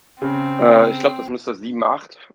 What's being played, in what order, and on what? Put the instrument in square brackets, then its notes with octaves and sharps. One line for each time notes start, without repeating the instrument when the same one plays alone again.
[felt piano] C#3 [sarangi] C4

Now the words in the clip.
Äh, ich glaube, das müsste 7-8.